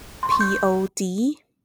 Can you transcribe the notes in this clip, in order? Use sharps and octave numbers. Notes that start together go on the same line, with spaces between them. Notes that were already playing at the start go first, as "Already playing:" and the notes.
C6
C#6
G6